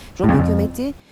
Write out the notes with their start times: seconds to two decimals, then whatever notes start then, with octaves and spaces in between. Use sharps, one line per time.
0.24 A2
0.29 F2
0.34 C#3
0.39 F2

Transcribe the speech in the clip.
Rum hükümeti